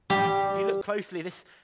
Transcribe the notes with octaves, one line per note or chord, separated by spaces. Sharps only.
G3 G4